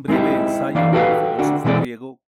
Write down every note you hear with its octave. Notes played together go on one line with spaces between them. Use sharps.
G#3 C4 D#4 E4 G4
E3 A#3 D5 F5
D#4 F#4 G4 A4 B4 F5
D3 D4 F#4
B2 E3 G#3 C4 A4 D5